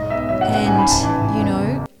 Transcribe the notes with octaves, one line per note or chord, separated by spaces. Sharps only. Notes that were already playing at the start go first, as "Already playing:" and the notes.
Already playing: B1 G#2 D#5
B3 E5
F#3 E5
F#5
A1
F#5
G#2 G#5
B5
A1
A5
E3
A1
E2
F#1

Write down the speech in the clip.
And, you know,